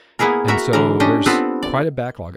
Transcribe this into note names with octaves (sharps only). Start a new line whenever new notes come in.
A#3 B3 E4 G#4 A#4
F#4 A#4 E5
D3 E3 A#4
C#4 D4 G4 D#5
B3 C4 F4 A4 B4
D5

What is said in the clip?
And so there's quite a backlog.